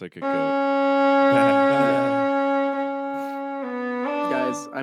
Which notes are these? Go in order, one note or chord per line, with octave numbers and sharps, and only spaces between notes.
C#4
C#4
B3
D4